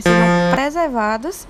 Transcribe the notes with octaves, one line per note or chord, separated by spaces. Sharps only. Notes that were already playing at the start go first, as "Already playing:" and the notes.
F3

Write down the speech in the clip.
sejam preservadas